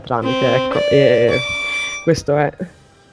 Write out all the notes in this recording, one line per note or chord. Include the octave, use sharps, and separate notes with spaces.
C4
D5
D6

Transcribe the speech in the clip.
tramite, ecco. E, questo è.